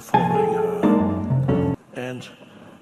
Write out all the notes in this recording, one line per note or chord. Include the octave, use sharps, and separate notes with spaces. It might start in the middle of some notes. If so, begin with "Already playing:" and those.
C2 F3 G#4 G#5 A5
G#4 A4 G5
G#3 A#3 D4 D#4 D5
F#2
C3
C2 F2 C#4 D4 A4